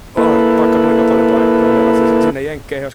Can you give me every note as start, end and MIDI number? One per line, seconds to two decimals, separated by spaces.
0.17 2.30 58
0.17 2.30 64
0.17 2.30 69
0.17 2.30 71